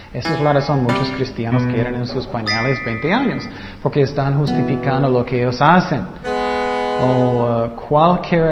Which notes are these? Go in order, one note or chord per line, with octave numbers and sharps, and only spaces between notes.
E3
C3 G3 D5
B2
D#6 A6 B6 C7 D7
B2 E3 B3
G#3 B3